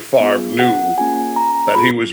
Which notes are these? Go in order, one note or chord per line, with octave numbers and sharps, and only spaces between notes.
B3 F4 G#4
F#5
A#3 C#4 F4 G#4 G#5
A#5
B3 F4 G#4 B5